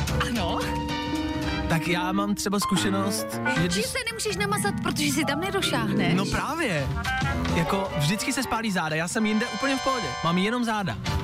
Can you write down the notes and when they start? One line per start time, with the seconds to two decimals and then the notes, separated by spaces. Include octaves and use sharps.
0.15 B4
0.40 D4 B4 A#5
1.13 D#4
2.62 C6
2.76 G#2
3.03 A3
3.18 C#5
3.32 A#2
3.47 C4
4.30 C3 E3 F#3 G3
4.54 A#2 G#3 A#3 A#6
4.86 B2 E3
5.19 D#5 E5 G5 G#5 D6 E6
5.60 C#3 F3 D#4 E4 F#4 G4
5.88 A#3 C4 C#4 G4 A4 B4
7.26 F4 B4
7.48 G3 C4 A4 C#5
7.63 G#4 A#4 C#5 F#5 G#5
7.89 A3 B3 D5 F#5
8.16 A#3 C4
8.40 F3 A#3 G4
9.20 B4 D5 F#5 G5 C6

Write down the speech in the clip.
Ano. Tak já mám třeba zkušenost, že když se nemůžeš namazat, protože si tam nedošáhneš. No právě. Jako vždycky se spálí záda, já jsem jinde úplně v pohodě. Mám jenom záda.